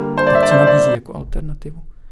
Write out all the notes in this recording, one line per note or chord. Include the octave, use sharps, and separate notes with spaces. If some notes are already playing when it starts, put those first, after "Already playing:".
Already playing: D3 G3 A#3
C5
D5
E5
D5
C5
D5